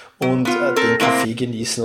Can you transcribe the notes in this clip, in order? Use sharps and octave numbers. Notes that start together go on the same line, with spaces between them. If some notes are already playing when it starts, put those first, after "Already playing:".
F#3
B3 F4
C4 A4 A#4
A2 C3 A#3 C4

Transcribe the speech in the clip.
und äh, den Kaffee genießen.